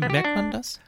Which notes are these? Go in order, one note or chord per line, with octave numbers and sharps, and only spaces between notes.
B3
G4
F#4
D4